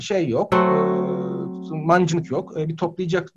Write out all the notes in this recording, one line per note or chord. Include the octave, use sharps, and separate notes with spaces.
F#3 A3 C4 F#4